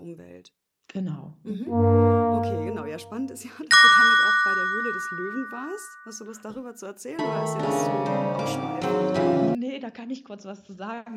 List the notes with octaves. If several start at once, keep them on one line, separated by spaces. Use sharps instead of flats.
G2 A#3
D6 F#6 A#6
D#3 A3 B5
G#2 C#3 D4
G3 C4 D#4 C5
G#2 A#3 D6
F#3 C4 G#4
C#3 E3 F4 G4